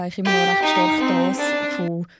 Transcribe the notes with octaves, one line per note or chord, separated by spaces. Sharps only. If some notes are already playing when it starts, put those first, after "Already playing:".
G4
D#4
C4
D4